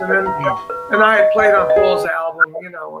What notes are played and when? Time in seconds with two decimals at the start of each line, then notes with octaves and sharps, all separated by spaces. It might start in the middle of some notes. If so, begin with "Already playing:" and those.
Already playing: G4 E5 G#5
0.19 B4
0.26 A#5
0.44 C#6
0.70 B4
0.94 C#6
1.19 D#5
1.38 G5
1.45 D#5
1.57 B4
1.70 D#5
1.76 G#4